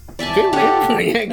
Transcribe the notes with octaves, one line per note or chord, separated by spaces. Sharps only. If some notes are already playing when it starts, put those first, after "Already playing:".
D5 E5 G#5 A5
G4 A4 C#5 F#5